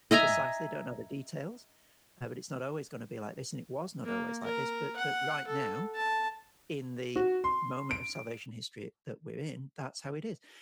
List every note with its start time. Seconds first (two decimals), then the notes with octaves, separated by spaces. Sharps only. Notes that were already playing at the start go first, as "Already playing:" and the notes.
0.11 D#5 E5 G#5 A#5
4.04 A#3
4.43 A#4
4.96 F#5
5.48 A4
5.95 A5
7.16 F#4
7.44 C6
7.91 D7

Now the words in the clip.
precisely, mm-hmm. don't know the details, uh, but it's not always going to be like this, and it was not always like this. But but right now, in the moment of salvation history that we're in, that's how it is.